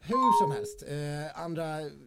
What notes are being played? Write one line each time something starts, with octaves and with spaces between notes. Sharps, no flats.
C6
A#5
G#4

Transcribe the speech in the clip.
Hur som helst, eh, andra